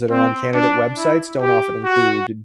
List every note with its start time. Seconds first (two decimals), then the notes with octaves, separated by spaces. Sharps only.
0.11 C4
0.55 D4
0.97 E4
1.41 G4
1.84 F#4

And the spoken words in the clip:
that are on candidate websites don't often include